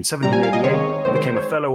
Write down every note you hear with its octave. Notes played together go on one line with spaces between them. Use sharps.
C3 G3 C4 A#5
G#5
F5
D#5
D#3 G#3 C4 C#5
D#3 G#3 C4 C5
C5
C5
C#5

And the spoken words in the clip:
1788 and became a Fellow